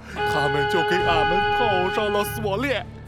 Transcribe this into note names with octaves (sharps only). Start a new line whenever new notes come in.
G#4 F#6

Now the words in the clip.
他们就给俺们套上了锁链，